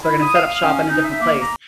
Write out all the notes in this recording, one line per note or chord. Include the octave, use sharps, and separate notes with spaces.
E4
D#6
F5
C#4
D#4
E5
A#3
A#5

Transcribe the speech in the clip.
They're going to set up shop in a different place.